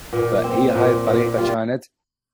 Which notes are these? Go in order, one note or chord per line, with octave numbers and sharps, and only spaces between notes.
A#2
C4
A#2
A#2
G3 F4